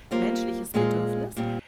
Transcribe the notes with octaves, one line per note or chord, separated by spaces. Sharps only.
G3 A#3 F4 C5
A#2 G#3 C4 F4 G#4
A#2 G3 C4